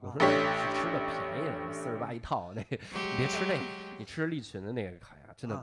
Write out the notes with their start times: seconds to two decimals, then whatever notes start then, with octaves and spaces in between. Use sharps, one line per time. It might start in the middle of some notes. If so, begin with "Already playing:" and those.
0.20 A1 A3 D4 G4 C#5 B6
2.92 F#3 G#3 G4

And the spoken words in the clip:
我说那你是吃的便宜的，四十八一套， 那你别吃那个，你吃利群的那个烤鸭，真的啊。